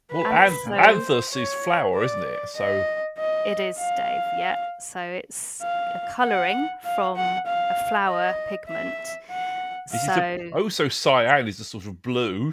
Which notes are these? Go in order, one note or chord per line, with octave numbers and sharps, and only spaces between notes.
B4
C5
C#5
D5
D#5
D#5
F5
F5
F#5
F5
F#5
F5
D#5
E5
F#5
F5